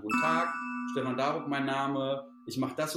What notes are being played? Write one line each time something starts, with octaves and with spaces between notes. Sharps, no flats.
B3 D6 E6 E7